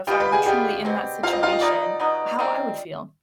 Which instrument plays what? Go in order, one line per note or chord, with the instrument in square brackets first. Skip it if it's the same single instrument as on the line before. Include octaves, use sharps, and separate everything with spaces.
[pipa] B2 G3 B3 F4 [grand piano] G4 G5
[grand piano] B4 B5
G#4 G#5
[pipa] B2 G3 B3 F4 [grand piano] G4 G5
[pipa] B2 G3 C4
[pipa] B2 G3 C4 [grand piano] F4 F5
[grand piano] D#5
F4 F5
D#5
[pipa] B2 B3 D#4 [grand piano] D5
[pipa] B2 B3 D#4
D#3 G3 C4